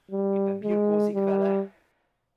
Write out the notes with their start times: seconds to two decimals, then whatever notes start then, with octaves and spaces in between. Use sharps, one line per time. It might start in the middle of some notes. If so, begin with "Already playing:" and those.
0.12 G3
0.63 G#3
1.15 G3